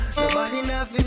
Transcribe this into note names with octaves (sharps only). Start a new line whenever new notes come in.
D4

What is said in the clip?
Nobody nothing